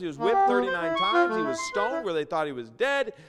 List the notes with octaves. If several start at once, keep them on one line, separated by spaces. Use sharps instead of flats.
A#3
G4
B3
C5
E4
C#6
F4
A3
E4
C6
B4
E4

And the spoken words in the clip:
He was whipped 39 times. He was stoned where they thought he was dead.